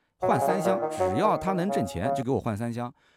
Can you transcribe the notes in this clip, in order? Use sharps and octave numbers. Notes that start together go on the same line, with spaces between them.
F#3
G#3
C#3
D#3
A#2
D#3
F#3
D#3
D#3
C#3
C#3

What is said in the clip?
换三厢，只要它能挣钱，就给我换三厢。